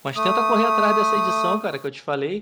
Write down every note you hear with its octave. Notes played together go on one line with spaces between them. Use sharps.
A3 D#6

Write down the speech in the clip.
Mas tenta correr atrás dessa edição, cara, que eu te falei.